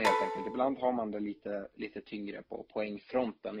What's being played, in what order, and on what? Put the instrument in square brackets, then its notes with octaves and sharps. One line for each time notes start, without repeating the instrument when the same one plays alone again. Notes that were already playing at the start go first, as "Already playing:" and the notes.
[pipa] A4 B4